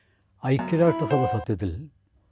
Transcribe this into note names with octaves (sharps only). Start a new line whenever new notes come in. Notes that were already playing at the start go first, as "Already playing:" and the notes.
F#2
E4 B5
C5 F#5